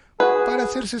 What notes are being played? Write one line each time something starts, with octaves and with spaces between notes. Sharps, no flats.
F#4 G#4 B4